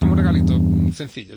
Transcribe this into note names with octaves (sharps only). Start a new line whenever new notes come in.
E2 G2